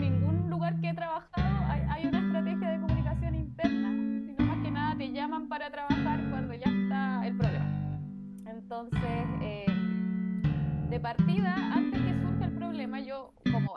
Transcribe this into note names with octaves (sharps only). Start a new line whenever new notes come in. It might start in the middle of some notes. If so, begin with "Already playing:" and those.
Already playing: A1 G2 D3 E3
C#2 C#3 E3 G3
C#4
G3 B3
C#2 B2
A3 C#4
A1 A2 B3 D4
F#1 F#2 D3 A3 C#4
G3 B3
G1 G2 D3
A1 G2 D3
F#3 A3
E1 D2 D3
E3 G3
F#3 A3
A3 C#4
B3 D4
E1 E2 B2 A3 C#4
C#3 G3 B3